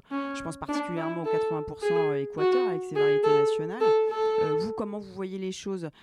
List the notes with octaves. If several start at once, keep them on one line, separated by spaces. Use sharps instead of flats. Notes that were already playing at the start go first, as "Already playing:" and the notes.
C#4
D4
E4
A4
G#4
F#4
G#4
A4
A4
A4